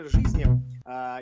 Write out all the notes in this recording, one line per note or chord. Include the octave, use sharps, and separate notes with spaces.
A2
A2
C#3
B2